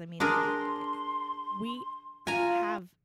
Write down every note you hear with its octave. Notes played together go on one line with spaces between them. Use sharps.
D4 G#4 A#4 C6
F4 G#5 A#5